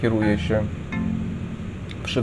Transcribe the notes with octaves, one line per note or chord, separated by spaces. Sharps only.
E2 D3 F3
C3 F3 A3 C4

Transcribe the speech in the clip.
kieruje się przy